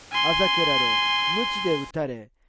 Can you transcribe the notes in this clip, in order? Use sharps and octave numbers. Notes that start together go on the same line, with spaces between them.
G#5 C6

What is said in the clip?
あざけられ、鞭で打たれ、